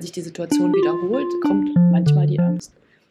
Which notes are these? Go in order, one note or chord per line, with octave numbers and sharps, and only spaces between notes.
D4
G4
F4
F4
D4
F3
D3
F3